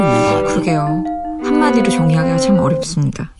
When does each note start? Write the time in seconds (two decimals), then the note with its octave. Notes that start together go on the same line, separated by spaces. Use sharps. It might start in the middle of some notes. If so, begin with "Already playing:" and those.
Already playing: G3
0.12 D#4
0.30 B4
0.49 D#4
0.68 F5
0.87 D#4
1.05 F5
1.25 D#4
1.42 B3 G4
1.61 C5
1.80 F5
1.99 C5
2.18 C4 C5
2.37 C5
2.55 C5